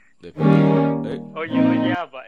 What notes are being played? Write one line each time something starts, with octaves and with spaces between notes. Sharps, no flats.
D#3 G3 A#3 C#4
A#2 F3 C4 D#4